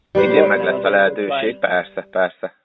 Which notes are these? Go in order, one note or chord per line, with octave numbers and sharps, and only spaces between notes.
G3 G4 B4 C5